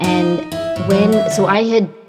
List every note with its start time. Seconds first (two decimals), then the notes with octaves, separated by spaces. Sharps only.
0.04 D#4
0.52 E4
0.76 A2
0.90 F#3
1.12 E5
1.31 D3